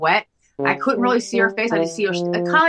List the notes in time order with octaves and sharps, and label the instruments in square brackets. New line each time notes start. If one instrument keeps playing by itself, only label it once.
[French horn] C#3
G3
G3
E3
F3